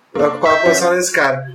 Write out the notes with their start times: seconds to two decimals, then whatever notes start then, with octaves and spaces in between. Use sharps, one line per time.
0.15 A#3 D4
0.46 E5 E6 G6
0.65 F3 C#4 F#4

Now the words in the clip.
ocupar a posição desse cara.